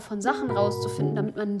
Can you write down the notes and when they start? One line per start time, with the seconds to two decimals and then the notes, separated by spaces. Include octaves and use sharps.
0.24 C4 G#4
0.48 G#2 B2 F#4 A#4 B5
0.98 D3 C#4 F#4 G#4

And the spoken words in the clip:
von Sachen rauszufinden, damit man